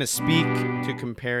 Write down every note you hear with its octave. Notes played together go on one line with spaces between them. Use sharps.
B2 G3 B3 D4 G4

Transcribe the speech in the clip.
to speak to compare